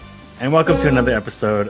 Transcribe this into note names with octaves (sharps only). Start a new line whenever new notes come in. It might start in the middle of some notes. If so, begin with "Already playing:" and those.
B1 C#4 A#4 B4